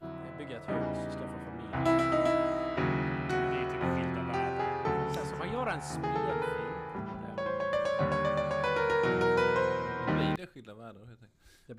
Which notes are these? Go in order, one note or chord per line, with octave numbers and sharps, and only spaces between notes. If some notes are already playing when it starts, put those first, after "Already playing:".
Already playing: F2 D3 F#3 E4
E2 C#3 E3 G3 D#4
C2 C3 E3
E4
E4
D#4
E4
D#2 C#3 F#3
F#4
F2 C3 F3
G4
G#4
D2 C#3 F#3 A4
D#2 C#3 E3
G#4
A4
A#4
B4
A2 E3 G3
C#5
C5
C#5
D5
C#5
D#2 D3 G3 C#5
C#5
D5
D5
C#5
B4
A#4
A#4
E2 B2 F#3 A#4
A#4
B4
C5
D#2 D#3 G3